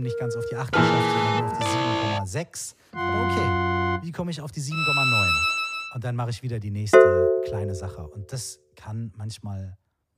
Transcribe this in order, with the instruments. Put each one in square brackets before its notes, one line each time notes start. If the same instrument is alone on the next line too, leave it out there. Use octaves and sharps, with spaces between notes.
[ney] A#4
[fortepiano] A#2 E3 F6 [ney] G#4 [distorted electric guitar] B4 G#5 [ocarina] A5
[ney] E4 [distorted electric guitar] C5 D5
[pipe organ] F#2 F4 F#5 C6
[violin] E6
[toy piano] F#4 A4 C5 E5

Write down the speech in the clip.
nicht ganz auf die 8 geschafft, sondern nur auf die 7,6. Aber okay, wie komme ich auf die 7,9? Und dann mache ich wieder die nächste kleine Sache. Und das kann manchmal